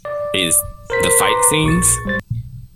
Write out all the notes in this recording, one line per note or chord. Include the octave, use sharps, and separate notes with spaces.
D5
A#4 C5 B6
B4 A#5 C6 D6
A#1 C#6 A6
G3 C5 A6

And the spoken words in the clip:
is the fight scenes